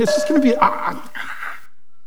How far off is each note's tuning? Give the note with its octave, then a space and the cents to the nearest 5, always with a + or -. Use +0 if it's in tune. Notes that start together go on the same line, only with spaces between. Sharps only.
D5 +40